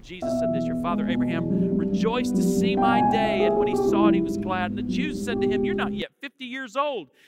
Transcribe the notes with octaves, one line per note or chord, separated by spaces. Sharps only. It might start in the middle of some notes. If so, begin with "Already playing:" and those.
B2 E5
E2
B3
G#3
B2
E2
G3
G2
G2
B3
G3
G2
B2 G5
G#5
C#2
G5
C#2 E5
A#3 G#4
G#4
B2
G4
C#2 E4
G3
G#2
G#2
B3
G3
G#2
B2 G4
C#2
C#2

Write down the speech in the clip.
Jesus said this Your father Abraham rejoiced to see my day, and when he saw it, he was glad. And the Jews said to him, You're not yet 50 years old,